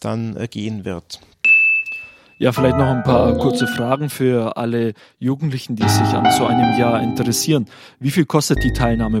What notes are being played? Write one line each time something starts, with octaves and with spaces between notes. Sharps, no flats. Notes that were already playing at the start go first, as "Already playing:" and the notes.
E7
E2 A4 E5 B5 D#6
D#5 F#5 G5
E2 D3 A#3 C4 F4 B4
A#3 B3
F#6
E2 G#2 C3
F#5 G5
G5
G#1 A#6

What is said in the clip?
dann äh, gehen wird. Ja, vielleicht noch ein paar kurze Fragen für alle Jugendlichen, die sich an so einem Jahr interessieren. Wie viel kostet die Teilnahme